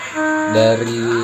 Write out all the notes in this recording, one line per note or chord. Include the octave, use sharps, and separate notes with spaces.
D#4